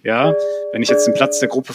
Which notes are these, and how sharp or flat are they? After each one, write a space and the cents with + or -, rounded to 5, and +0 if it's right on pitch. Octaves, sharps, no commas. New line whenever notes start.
G#4 -25 D5 +0
D4 +0 G#4 +5 D5 +0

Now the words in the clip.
ja, wenn ich jetzt den Platz der Gruppe